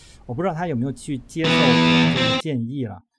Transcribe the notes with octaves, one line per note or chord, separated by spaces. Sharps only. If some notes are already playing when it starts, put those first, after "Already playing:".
E3 B3
C4